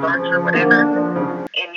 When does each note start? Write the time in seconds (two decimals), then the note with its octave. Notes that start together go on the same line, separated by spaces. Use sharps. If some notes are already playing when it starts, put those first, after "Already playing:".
Already playing: C#3
0.14 F3
0.34 F3
0.55 D3 A#3
0.75 D4
0.95 F3
1.16 C#3 F3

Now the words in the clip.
laundry, whatever, and